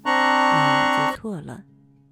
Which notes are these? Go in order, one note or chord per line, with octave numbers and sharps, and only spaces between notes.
C4 D4 A#5 C#6 F#6